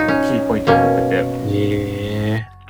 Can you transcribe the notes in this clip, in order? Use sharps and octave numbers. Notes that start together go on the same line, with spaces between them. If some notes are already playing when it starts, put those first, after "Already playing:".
Already playing: A#2 F#3 D#4 C#5
C#4
B2 A#3 C#4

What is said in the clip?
キーポイントになってて、う。ええ